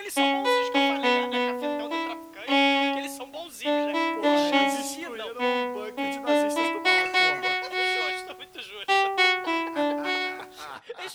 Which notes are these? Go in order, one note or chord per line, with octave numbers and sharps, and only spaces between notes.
C#4
B4
C#4
B3
B3
D4
E4
C#4
D4
E4
D4
C#4
B3
C#4
D4
E4
F#4
F#4
F#4
F#4
G4
F#4
E4
D4
F#4